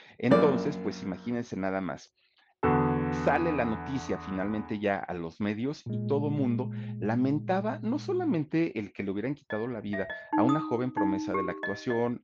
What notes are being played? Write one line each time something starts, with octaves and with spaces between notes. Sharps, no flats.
A#1 F#2 A#3 D5
E2 D3 B3 F#4 A4
A#2 G#3
D#5
E5
D#5
D#4
D#6
D#4
G4
D#5
D#5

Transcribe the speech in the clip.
Entonces, pues imagínense nada más sale la noticia finalmente ya a los medios y todo mundo lamentaba no solamente el que le hubieran quitado la vida a una joven promesa de la actuación,